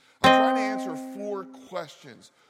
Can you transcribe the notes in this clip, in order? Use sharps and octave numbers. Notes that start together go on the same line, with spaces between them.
C4 D#5